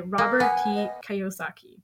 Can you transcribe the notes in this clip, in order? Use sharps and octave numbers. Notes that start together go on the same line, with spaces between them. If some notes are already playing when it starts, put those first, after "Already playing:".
A#3
B3 G#5
D#5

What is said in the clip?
Robert T. Kiyosaki.